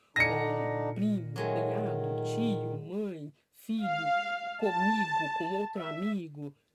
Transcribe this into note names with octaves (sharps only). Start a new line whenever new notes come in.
A#2 D3 D4 D#4 G#5 A5 A#6 C#7
D#3 F#3 G#3 A3
F5
A5
E5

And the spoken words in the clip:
com primo, cunhado, tio, mãe, filho, comigo, com outro amigo.